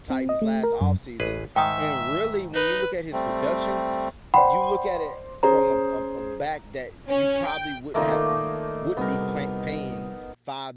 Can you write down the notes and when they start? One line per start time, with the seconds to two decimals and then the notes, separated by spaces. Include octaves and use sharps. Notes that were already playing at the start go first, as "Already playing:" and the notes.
0.10 C4
0.29 D#5
0.42 A3
0.63 A#4
0.81 F#2
1.20 A1 G#4 B4
1.56 G#2 D#3 E5 G5 D#6
2.54 D#4 B4
3.13 G3 A3 C4
4.34 C5 D5 F#5 G5 B5 C6
5.43 C#4 G#4 C5 A#5
7.08 C#4
7.47 G5
7.94 D#3 A3 A#3 D4 D#4 F4
8.97 C2 B3 A#4